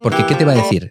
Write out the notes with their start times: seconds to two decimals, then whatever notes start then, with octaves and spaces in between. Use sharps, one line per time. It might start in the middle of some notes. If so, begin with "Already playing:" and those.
Already playing: A#3
0.12 E3 G4
0.33 F3
0.55 G3 A3